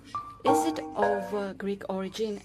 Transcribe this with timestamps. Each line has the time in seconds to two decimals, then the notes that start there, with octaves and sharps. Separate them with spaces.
0.15 D6
0.46 D#4 A#4 G5 A5 C#6
1.02 B4 D5 F5 A#5 G#6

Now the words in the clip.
is it of uh, Greek origin?